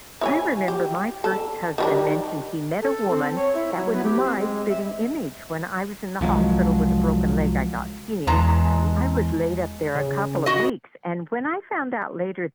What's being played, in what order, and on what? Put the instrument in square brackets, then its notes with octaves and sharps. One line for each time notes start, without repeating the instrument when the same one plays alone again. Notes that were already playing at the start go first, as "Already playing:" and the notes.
[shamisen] E4 C#5 G#5
G4
A4
D#3 G3 D4
[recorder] A4
C4
C#5
E4
F#3
B3
G4
C4
G#3
E5
[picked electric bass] C2 F3 F#3 G#3
[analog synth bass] E2 [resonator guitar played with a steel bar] G#3 A5 A#5
[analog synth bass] C#3
[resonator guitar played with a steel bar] F#4 D#5